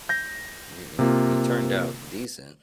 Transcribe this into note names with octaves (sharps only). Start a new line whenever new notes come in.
G6 A#6
C3 A#3 F4